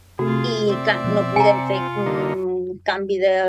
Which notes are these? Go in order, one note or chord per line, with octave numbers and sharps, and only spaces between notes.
C3 A3 F4 F#4 G#4
C4 D5 E5
B2 F3
C3 G#5 A#5 C#7
F4
D3 A#3 D#4